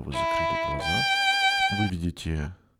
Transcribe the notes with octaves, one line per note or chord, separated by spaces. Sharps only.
E4
G5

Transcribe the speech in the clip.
вы закрыли глаза, вы видите